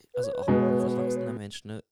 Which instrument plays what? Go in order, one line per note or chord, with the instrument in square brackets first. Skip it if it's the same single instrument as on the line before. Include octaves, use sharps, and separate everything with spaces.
[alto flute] B4
C#5
B4
C#5
[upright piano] B2 G#3 B3 [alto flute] B4
[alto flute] C#5
B4
C#5
B4
C#5
B4
C#5